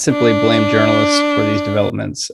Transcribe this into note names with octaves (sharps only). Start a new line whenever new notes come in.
D4